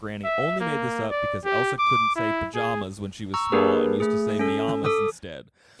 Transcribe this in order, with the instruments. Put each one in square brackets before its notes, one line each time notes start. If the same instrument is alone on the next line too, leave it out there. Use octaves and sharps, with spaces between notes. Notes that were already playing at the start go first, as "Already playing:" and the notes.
[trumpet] E5
A#3
D5
G4
D6
E4
G#4
[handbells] A#5 C#6 E6
A#3 D4 G4 G#4 A#4 B4
A3 G#4
C#4 A4
A4 D6 D#6